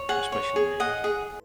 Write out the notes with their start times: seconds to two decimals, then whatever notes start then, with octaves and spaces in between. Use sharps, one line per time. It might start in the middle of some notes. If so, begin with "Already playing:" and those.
Already playing: C#5
0.09 G#4 F#5
0.32 C#5
0.56 G#4
0.80 D#5 F#5
1.04 G#4